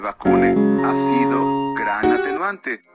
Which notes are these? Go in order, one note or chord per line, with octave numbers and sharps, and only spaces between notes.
F#1 F#3 F5
C#3 G#3
A#5
D#4 F#4
G4